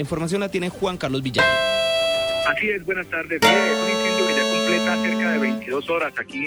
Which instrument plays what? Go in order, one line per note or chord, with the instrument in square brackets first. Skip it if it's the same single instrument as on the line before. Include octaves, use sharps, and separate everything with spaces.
[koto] C5 [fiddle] E5
[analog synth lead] A3 [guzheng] A#4 F5 F#5 [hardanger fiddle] C#5